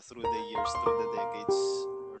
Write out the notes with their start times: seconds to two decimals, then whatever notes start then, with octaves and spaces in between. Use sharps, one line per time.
0.24 A#4 A#5
0.55 F5 A#5 C6
0.65 D6
0.75 C6
0.86 A#4 D6
1.17 F5 A#5
1.49 G4